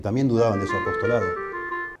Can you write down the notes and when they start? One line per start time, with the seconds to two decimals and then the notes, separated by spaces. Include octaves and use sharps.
0.35 A#3
0.52 G4
0.69 F4
0.85 A4
1.03 A#4
1.20 A4
1.36 G4
1.53 F4
1.71 F4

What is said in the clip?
también dudaban de su apostolado,